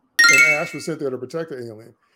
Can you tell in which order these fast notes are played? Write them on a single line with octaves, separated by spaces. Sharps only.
A#6 F6 C7 E7 C#7